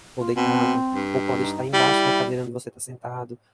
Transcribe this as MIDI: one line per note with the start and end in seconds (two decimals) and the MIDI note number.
0.21 0.30 65
0.36 0.73 47
0.36 1.03 60
0.94 1.61 43
1.42 1.64 63
1.73 2.27 55
1.73 2.28 64